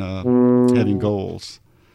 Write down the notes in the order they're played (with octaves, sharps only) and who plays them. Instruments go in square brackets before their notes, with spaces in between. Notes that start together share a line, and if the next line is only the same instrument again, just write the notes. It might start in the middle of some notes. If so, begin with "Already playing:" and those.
[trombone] B2